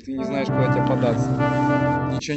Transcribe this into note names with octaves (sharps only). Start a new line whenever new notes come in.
G3 A3
C2 D4
A#2
C2
D3 D4
F1 D4